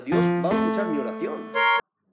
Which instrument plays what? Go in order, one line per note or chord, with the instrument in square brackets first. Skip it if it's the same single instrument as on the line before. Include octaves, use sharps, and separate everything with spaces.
[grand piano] F3
A3
[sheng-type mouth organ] A#4 C#5 C6